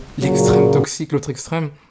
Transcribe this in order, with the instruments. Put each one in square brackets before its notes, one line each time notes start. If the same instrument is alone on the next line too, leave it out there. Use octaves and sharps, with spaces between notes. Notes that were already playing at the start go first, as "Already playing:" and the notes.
[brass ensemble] A#2 C#3 [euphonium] F#3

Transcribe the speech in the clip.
l'extrême toxique, l'autre extrême,